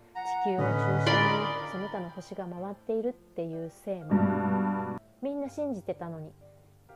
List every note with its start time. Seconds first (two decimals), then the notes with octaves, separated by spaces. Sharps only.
0.15 F#5 A#5
0.58 A2 D3 C#4 B4 D#5
1.06 A#4 D5 B5 C6
4.10 G2 B2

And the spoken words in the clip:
地球を中心にその他の星が回っているっていう性も。みんな信じてたのに。